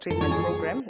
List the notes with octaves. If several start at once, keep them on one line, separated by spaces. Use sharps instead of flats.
A4
C#5
G#4